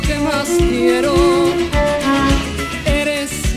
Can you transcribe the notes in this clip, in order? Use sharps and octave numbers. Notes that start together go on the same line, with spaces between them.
D4
F4
F4
F4
D4
C#4